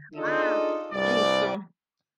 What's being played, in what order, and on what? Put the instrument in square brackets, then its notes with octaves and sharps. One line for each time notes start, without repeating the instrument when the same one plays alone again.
[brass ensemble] D4 D#4 F4 G#4 A4 D#5
C2 G2 D5